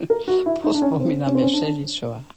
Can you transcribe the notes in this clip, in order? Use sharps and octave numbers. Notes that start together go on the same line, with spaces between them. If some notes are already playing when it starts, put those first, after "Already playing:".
A#4
F#4
E4
D#4
D4
C#4
C4
C#4
C4
C#4
D4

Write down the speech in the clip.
pospomíname všeličo.